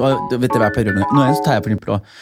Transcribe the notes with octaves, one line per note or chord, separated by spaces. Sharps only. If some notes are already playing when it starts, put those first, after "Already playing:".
Already playing: F#4 C#5
G#5 B5
D#4 G#4 C#5 A5 C#6
F#6 A6
F#6 A6
G#5 B5
D#6
A5 C#6
D#4 G#4 C#5 F#5 A5